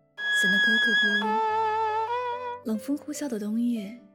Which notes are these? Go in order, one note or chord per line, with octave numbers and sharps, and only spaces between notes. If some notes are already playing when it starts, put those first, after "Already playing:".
G#6
A4
B4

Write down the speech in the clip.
显得格格不入。冷风呼啸的冬夜，